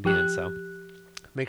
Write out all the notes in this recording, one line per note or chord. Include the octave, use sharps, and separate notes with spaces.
F3 G4 F#6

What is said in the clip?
be in. So make